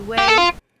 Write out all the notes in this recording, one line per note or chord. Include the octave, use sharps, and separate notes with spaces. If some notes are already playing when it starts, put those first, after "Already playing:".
G4
A4
F4